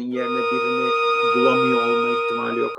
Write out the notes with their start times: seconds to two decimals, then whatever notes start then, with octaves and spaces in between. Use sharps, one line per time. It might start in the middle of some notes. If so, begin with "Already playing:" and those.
0.17 A#4 D#6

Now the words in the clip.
yerine birini bulamıyor olma ihtimali yok